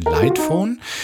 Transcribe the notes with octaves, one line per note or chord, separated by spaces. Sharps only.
A#4
A4
F4
F#4
D#4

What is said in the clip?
Lightphone